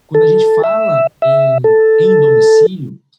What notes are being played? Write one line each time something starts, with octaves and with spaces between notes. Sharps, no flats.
A4
E5
E5
A4